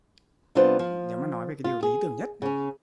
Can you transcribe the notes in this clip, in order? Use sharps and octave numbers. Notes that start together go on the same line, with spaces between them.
C3 G3 B3 D4 F4 C5
F3
F4
G#4
C#3 C#4